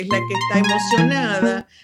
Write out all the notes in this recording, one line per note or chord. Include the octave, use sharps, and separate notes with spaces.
A#2 C6
A#5
C6
G3
G#5
A#5
A#5
E3 G#5
A#3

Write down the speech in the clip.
es la que está emocionada,